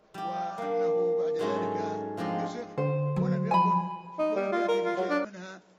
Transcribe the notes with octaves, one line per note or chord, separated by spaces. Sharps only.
G3 G4
A#3 D4
G#2 F#3 G#3 A3 C#4
F3 G#3 C4 D4 D#5
D3 C5
F#3
F3 G#5 B5
D#4
G3
F4
A#4
F4
F#3
D4